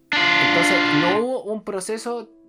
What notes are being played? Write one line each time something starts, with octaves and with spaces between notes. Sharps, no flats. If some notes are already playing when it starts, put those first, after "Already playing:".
D4 F4